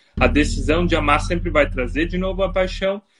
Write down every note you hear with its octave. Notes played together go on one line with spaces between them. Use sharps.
D#1 F#2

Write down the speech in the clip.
a decisão de amar sempre vai trazer de novo a paixão.